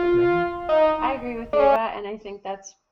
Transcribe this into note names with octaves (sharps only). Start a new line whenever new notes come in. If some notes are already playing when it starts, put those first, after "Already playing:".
Already playing: F4
D#4
D4
C#4